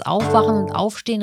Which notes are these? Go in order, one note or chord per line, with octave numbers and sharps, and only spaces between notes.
G2 D3 A3 D4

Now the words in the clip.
Aufwachen und Aufstehen